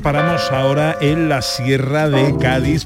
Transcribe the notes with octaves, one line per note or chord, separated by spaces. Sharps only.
C5 C#5 F5 D6 F#6 A6
C4 D4 D#4 G4 C#5 D5
D#2 C3 D#3 E4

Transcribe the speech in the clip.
Paramos ahora en la Sierra de Cádiz